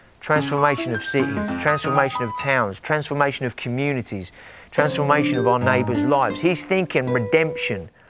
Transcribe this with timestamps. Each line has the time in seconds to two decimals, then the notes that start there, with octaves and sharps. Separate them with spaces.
0.36 C#3
0.58 C#6
0.78 E4
0.94 G6
1.20 C#3
1.37 G#3
1.48 F2
1.68 D#6
1.84 D#3
1.95 G5
2.15 B5
2.39 E7
4.78 F2 C#3 C5
5.10 D4
5.34 G4
5.61 G#2
5.94 D4
6.30 C5
7.07 B4